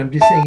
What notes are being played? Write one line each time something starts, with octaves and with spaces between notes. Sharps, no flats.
E5 A5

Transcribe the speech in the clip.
I'm just saying